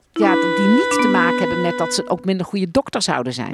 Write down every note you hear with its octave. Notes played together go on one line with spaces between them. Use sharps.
E4
D4 B4
D4
B3